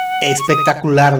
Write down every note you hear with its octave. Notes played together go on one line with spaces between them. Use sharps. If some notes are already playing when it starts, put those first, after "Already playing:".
Already playing: F#5
C#6
D#6